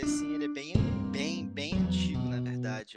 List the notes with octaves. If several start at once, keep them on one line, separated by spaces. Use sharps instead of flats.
D4
G2 A#3 C4
E2 F#3
B2